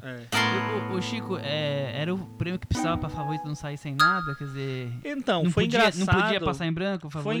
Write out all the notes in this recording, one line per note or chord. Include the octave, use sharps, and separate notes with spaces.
A2 B3 A#4 C#5 A5 C6
B3 D#4 G5
G#5
D#6 F6 G#6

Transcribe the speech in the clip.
É. Eu- o, o Chico, é, era o prêmio que precisava pra favorito não sair sem nada? Quer dizer. Então, não, foi podia, engraçado. não podia passar em branco, Foi favorito?